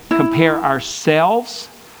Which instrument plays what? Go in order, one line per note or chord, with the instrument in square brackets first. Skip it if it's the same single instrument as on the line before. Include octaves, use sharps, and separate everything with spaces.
[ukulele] E4